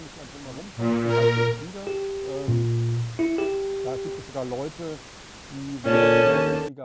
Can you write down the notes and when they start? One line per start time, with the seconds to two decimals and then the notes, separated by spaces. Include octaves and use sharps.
0.76 A#2
1.06 A#4
1.87 G4
2.48 A#2
3.19 E4
3.38 G4
5.85 A#2 D3 C#4 A5
6.24 D#2